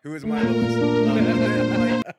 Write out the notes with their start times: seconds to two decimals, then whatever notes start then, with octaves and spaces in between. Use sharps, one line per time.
0.24 A3 A#4
0.43 A#2
0.62 A#2
0.81 D4
1.00 A3 C5
1.19 A#2
1.38 A#2
1.57 D4
1.76 A#3